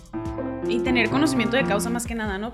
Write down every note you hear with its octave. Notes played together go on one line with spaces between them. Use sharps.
A2
C4
F3
A2
C3
A#3
F2